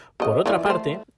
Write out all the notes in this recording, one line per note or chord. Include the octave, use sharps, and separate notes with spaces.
C#3 D#5
E3 F4 D5
A3 C5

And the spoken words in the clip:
Por otra parte,